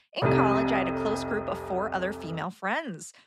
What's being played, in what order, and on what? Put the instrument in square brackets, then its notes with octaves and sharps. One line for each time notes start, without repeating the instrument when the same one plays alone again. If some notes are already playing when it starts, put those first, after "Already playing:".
[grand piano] F1 C2 F2 C3